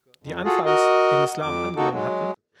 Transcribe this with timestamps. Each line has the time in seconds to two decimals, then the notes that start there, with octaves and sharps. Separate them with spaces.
0.24 F2
0.45 F4 F#4 G#4 A4
0.66 F#4 A#4 D#5
1.42 F2 D6
1.77 A#3 D#4 F#4 A4
1.92 F#3 G#3